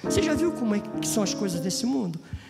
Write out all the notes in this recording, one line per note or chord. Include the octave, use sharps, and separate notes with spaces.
C#3 F3 A3 D#4
D#3
C#4
C4